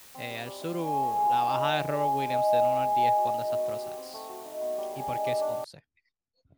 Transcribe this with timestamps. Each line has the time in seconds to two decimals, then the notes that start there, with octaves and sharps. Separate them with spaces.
0.15 C4
0.30 G3
0.46 G3
0.61 E4
0.78 C#4
0.93 A3
1.09 G#4
1.26 F4
1.42 D#4
1.57 B3
1.74 B3
1.90 G#4
2.06 C#4
2.21 G#3
2.38 G#3
2.54 E4
2.69 C#4
2.86 G#3
3.02 A#4
3.17 F#4
3.33 D#4
3.50 B3
3.66 B3
3.81 G4
3.97 C4
4.14 A3
4.29 F#4
4.45 D#4
4.61 B3
4.78 G3
4.93 G#4
5.08 D#4
5.25 G4
5.41 D4